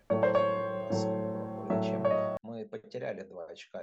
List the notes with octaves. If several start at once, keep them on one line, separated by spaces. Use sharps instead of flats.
A2 F#3 A3 C#5
C5
C#5
A2 F#3 A3
A2 F#3 A3 E5
C#5
D#5